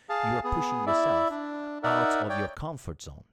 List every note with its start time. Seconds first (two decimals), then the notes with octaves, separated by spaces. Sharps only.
0.09 G#4 F5 A5
0.44 B3 G#4
0.87 E4 D5 E5
1.30 D4
1.83 D#4 A#4 D5 E5 F#5
2.29 C#5 D5 G5